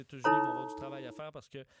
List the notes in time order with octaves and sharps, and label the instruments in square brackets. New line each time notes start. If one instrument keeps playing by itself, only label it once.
[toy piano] D#4 E4 A4 C#5 A#5